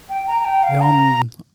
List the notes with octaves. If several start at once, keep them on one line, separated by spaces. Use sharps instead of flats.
G5
A#5
G5
F5
A#5